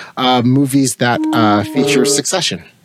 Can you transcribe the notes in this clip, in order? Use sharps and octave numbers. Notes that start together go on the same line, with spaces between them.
D#4
D3 G#4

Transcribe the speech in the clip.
uh movies that uh feature succession.